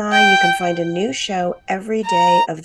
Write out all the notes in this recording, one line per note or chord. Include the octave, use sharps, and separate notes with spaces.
G5
A#5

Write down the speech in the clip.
I, you can find a new show every day of